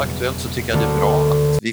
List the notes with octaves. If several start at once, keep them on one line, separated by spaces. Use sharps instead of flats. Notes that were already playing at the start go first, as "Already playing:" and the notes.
Already playing: F#1 E2 B2 G3 F#5
D2 D3 A#3 D4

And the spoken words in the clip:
Aktuellt så tycker jag det är bra att vi